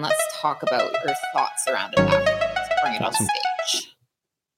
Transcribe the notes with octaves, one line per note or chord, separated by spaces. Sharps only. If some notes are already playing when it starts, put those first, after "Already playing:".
D#5
E5
D#5
E5
E5
F#5
F#5
G#5
E5
G#1 G#2 D#3 F#3 C#4 C#5
C#5
D#5
E5
F#5
E5
F#5
G#5
A5
G#5
F#5
E5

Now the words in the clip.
let's talk about your thoughts around it afterwards. I'll bring it awesome. on stage.